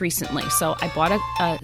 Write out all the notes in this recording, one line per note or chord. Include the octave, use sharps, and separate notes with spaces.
A#4 D5 F#5
D6 G6
C#5 A5
A5 C6
A5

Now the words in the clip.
recently. So I bought a, a